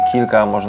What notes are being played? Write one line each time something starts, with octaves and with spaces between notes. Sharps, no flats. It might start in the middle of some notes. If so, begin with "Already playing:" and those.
Already playing: F#5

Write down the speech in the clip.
kilka, może